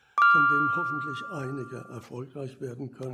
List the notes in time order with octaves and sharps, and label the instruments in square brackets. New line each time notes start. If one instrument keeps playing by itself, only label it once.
[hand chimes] D6 F6